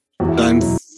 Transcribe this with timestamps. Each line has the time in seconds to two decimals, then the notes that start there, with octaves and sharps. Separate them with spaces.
0.20 E2 F#4
0.29 E4
0.38 F#4
0.59 B2 F#3